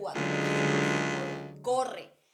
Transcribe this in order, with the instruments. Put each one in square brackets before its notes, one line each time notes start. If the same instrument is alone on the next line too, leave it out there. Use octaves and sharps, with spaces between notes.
[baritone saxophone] C#2 [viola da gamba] D3 F#3 G#3